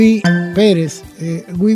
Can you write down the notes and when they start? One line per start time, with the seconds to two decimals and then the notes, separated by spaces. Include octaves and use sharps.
0.24 F3 G6 A6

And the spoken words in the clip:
Pérez. Eh,